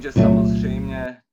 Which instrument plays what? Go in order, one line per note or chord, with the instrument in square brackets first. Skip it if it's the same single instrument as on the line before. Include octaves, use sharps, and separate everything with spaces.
[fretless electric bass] C2 A#2 F#3 A3